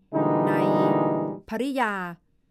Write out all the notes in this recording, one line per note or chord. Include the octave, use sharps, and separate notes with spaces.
A#2 D3 E3 G3 G#3 D#4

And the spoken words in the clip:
ในภริยา